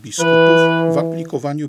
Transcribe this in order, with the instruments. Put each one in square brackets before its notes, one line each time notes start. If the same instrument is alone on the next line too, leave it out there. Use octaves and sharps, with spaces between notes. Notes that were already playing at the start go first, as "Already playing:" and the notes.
[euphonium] E3 [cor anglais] B4